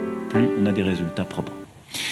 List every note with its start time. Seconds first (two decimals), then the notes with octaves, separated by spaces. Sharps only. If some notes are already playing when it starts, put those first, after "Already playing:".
Already playing: F#3 A3 C4 E4 G4
0.33 G3 D4 G4